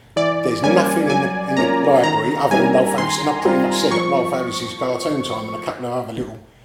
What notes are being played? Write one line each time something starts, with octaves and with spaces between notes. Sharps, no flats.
E3 D5
G3 A#3 C#4 G#5
F#3 G#5
A#3 C#4 F4 A#5
D#3 A#5
G3 A#3 C#4 E4 G#5
D#3 C6
G3 C4 F4
F3 C#6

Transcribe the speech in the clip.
There's nothing in the in the library other than Rolf Harris, and I pretty much said that Rolf Harris's Cartoon Time and a couple of other little